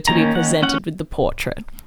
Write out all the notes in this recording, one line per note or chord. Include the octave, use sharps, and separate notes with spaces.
D#3 A#3 C#4 A#5
F#5
C#4 F#5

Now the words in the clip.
to be presented with the portrait.